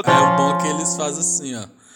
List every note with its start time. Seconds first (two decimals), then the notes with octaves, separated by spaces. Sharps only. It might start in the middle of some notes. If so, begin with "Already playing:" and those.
0.07 F3 C#4 F4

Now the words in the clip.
é o bom é que eles fazem assim, ó.